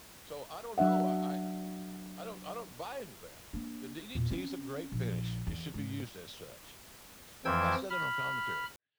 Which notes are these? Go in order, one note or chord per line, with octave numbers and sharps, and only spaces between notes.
F#3 D4 E5 F#5
A#3 D4
E2 A#2
C4 C#4
A#1
E2
G#2
F2 E3 F3 G5 E6 G#6
B5 F6